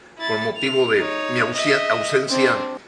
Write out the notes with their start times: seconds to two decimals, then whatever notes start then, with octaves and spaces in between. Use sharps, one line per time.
0.18 E4 A6
0.56 F7
0.97 D#4 C#5
1.54 D#5 E5
2.29 C4 D4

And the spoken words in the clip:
con motivo de mi ausencia